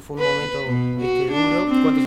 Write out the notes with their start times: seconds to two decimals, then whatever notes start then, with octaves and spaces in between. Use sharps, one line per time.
0.19 B4
0.66 B2
1.01 F#4
1.32 D4
1.68 C4